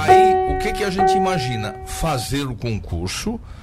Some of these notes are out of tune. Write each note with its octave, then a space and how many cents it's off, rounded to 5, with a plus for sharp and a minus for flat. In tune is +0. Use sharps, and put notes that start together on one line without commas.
F#4 +20
F#4 +40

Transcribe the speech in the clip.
Aí, o que que a gente imagina? Fazer o concurso,